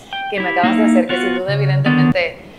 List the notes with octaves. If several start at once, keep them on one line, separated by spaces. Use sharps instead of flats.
G5
E4 G4
A#3 D#4 E4
B3 F4 F#4
C#3
D3 D#3 B3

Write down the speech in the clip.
que me acabas de hacer, que sin duda evidentemente